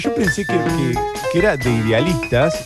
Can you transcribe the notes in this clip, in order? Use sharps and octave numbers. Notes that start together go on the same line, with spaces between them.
A#3
A6
A#2
E3
G#4
C5
B6
D2
E4
D#7
D#5